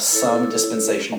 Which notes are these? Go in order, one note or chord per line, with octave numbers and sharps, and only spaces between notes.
E4 A4 C#5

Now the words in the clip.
some dispensational